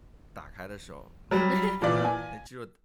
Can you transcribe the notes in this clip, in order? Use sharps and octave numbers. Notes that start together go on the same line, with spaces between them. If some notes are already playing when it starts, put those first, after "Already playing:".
F#3 G3
A#2 E3 D5
G#5